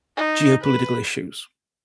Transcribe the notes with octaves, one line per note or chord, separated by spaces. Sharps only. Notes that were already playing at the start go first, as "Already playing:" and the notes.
D#4
B4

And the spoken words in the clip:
geopolitical issues